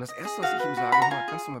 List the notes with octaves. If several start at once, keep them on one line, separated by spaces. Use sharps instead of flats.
D#5
G#4
F#4 F5
B4
F#4
F#4 B5
A#5
F4 G#5
G#4